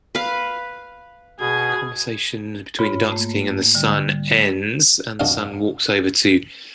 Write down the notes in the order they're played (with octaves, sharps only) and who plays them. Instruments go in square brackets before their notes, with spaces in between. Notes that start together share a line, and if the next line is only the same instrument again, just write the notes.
[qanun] B4 F5
[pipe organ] B2 [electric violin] G#4 G#6
[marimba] G#2 F4 C#5 B5
A3 A#3
D3 G3
[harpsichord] C2 F#2 D4 F#4 D#5 F5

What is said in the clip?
A conversation between the Dancer King and the Son ends, and the Son walks over to